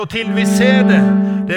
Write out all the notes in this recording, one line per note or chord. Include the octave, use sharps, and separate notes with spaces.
G3 A3